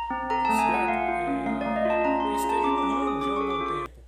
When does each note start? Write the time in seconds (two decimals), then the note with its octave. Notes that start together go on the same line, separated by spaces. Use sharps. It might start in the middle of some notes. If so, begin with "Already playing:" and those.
Already playing: A#5
0.10 C4
0.30 A4 A#5
0.45 A3 A5
0.59 G#5
0.69 F4
0.74 F#5
0.88 A3 F5
1.08 F4
1.27 C#4
1.46 A3 F5
1.61 A3 D5
1.76 D#5
1.85 F4 A5
2.05 C#4 A#5
2.20 G#4 C6
2.34 A#5
2.44 F4
2.49 A5
2.64 C#4 D6
2.78 D6
2.83 C#4
2.92 D6
3.02 G#4
3.07 D#6
3.21 C#4 D6
3.36 A4 C#6
3.50 D6
3.60 F4
3.66 D6